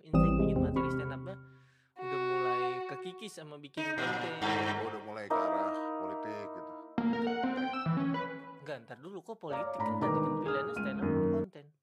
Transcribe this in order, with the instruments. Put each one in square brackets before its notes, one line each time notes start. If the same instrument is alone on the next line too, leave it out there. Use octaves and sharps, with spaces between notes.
[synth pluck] A1 E3 G3 C4 D#6 E7
C3 G#3
E2 C4
C3 B5 C#6 F6
[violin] F#4
[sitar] D#4
A#2
G2
[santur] A#3 D#4 E4
[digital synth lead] A#3
A#4
F#5
C4
G5
E6
E3
C#4
B4
[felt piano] C#5 D5 F5 A#5 D6
A2 D4 A#5 B5
E1 D#3 B4 A#5 D6
G#4 D#6 F6
C#2 F6 D#7
F#2 D#3 A#3